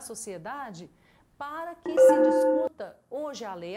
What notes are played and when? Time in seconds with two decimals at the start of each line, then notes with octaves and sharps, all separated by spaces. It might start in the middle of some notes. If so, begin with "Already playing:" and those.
1.86 F4
1.97 C5
2.09 D#4